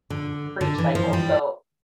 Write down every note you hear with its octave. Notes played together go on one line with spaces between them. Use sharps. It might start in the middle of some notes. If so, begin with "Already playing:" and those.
D3
D3
E3
F3
G3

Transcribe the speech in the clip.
for each cycle. So